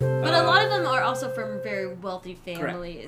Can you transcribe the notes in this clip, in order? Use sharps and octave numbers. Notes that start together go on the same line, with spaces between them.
C3 A4 C5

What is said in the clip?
but a uh, lot of them are also from very wealthy families.